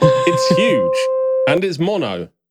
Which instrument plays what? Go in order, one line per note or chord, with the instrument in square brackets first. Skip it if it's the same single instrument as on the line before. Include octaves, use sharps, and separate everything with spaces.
[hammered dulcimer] C5